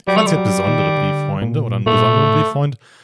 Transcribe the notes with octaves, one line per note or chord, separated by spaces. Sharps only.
F#3 G3
A3
G3
F#3
D#3
D3
A#2
A#2 A3
A2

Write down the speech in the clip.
Franzi hat besondere Brieffreunde oder einen besonderen Brieffreund.